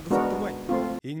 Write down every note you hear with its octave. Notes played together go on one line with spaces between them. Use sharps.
G#3 B3 D4 F#4 A#4
A3 C4 F4